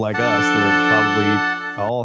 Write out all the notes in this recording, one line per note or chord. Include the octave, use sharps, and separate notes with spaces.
F3 D4 A4 D5 F#5 A5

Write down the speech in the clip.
like us that are probably all